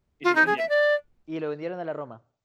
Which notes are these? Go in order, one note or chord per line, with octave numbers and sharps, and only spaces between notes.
F4
D#4
G#4
E5
D5